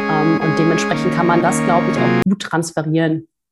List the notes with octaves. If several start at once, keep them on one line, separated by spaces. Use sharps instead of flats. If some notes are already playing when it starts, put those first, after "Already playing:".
Already playing: G#3 C#4 G#4
G#3 C#4 G#4
D#3 A#3 C#4
D#3 A#3 C#4
C3 F#3 A#3 F4 G#4